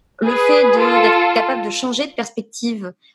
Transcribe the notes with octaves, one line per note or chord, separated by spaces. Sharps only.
G#4 B4
F4 A4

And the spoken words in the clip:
le fait d'être capable de changer de perspective,